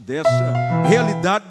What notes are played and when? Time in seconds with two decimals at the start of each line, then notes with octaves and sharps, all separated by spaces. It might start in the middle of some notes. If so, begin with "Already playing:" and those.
0.25 B2 E5
0.55 F5
0.70 E3
0.84 G5